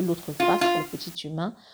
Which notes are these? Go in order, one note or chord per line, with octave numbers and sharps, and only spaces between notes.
F4
F4